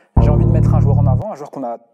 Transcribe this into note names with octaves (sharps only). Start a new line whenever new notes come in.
D1 A#1